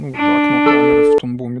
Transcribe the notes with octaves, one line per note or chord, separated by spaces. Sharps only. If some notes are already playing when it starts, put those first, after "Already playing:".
D4
A4